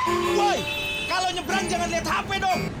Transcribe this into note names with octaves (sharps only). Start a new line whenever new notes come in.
A2 F4 G4
G3 C#4 F4 G#4
D4
G#3 A3 E4
A1 G#2 G5 C#6 D#6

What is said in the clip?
Woi, kalau nyebrang jangan lihat HP dong.